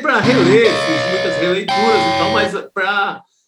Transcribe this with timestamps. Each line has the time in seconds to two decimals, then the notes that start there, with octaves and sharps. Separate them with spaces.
0.24 C#2 C4
0.64 C#5 D#5
1.69 C#5 G5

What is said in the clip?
para reler, fiz muitas releituras e tal, mas para